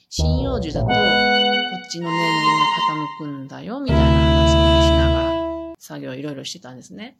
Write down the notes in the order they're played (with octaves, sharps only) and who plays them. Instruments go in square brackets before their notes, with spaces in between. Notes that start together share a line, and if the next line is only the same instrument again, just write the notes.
[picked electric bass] D#2
B1
A1 A#2
[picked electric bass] G#3 A3 B3 [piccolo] F#5
[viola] A#5 C6
[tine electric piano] D2 C3 A#4 [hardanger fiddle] E4